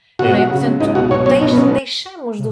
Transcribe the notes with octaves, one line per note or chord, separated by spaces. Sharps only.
B2 F#4
F#3
C#3
F#3
C#2 D#4
B2 F#4
B2 C#5
F#3 C#5
B2 D#4
B3
F#3 C#4